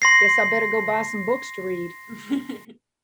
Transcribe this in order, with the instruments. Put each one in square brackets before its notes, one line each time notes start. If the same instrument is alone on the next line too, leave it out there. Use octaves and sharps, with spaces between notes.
[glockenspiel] C6 A#6 C7